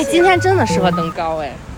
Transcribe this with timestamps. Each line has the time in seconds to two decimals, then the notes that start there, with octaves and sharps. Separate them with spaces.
0.02 C#5
0.21 F#6
0.35 G#2
0.52 A5
0.70 E3 F3
0.93 D#6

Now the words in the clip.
哎，今天真的适合登高哎。